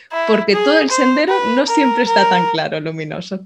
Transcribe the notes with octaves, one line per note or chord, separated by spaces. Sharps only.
E4
G#4
C5
B4
A#4
A#4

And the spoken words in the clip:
porque todo el sendero no siempre está tan claro, luminoso.